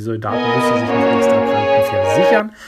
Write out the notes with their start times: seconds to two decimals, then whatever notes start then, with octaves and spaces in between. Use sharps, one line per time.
0.29 B3 E4 A#4 D#5 G#5
0.85 A#3 C#4 F#4 C#5
1.42 G#4 C#5 G#5
1.99 D#4 A#4 C#5 G#5